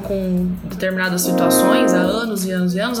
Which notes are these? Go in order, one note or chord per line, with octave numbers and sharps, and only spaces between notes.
A#3 C4 D#4 F4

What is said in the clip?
com determinadas situações há anos e anos e anos,